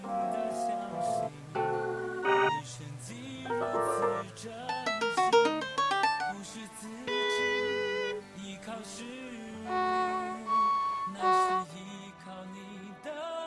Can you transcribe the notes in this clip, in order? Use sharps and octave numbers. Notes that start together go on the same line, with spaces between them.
F#3 A#3 C4 D4
F#4 C5 C#5 E5
D#5 F5 G#5
E3 F3 C5 D6
A2 A4
A3 C4 F#4
C#3 G3 G4 D#5 F#5 A#5
A#4 G5
D5 E5 A5 E6
F4 A4 A#4 D5
C#5 D5 E6
A#4 C5 A5 D6
A5
E5
A#4
F#4
A#4
D#4
C5
C#5
G4
A5
F#5
G#4 B4
F#4
C#6
F#4